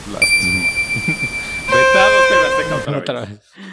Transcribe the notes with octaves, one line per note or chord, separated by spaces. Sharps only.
D7
C5